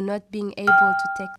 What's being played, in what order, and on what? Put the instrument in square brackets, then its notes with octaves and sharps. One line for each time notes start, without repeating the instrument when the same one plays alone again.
[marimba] G5 [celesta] F6